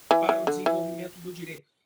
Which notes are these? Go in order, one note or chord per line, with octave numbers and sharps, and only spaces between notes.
E3
E3
D3
E3